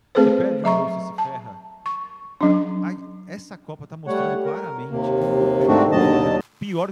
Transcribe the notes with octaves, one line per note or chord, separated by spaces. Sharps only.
A3 C4 G#4 A4 B4 C5
F#3 E5 A#5 C#6
A5
C#6
F#3 C#4 D4
G3 A3 C#5 F#5
A#4
D#2 C3 A#3
G#2 D#3 A3 C4 D4 F#4
D#2 B2 D3 F#3 D#5 A5